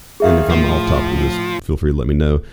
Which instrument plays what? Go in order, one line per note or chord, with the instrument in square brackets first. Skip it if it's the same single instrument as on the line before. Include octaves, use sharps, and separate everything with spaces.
[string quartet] F#2 D#3 E3 [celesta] G#4 E5 F5
[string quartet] A2 [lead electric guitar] F3